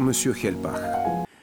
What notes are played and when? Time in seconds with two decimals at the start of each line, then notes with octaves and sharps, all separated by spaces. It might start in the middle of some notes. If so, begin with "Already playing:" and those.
Already playing: A#2 F#3 B3 G#5
0.43 F#2 D#3 A#3
0.73 D#5
0.83 F5
0.94 F#5
1.04 F3 G#3 B3 G#5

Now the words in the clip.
Monsieur Helpach,